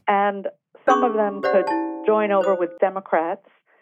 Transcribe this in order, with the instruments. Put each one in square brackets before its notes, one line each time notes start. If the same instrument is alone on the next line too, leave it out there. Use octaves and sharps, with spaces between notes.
[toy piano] C#4 D4 G#4 C#6 D#6
G4 C5 D5 F#5
E4 A5
C5 D#6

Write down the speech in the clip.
and some of them could join over with Democrats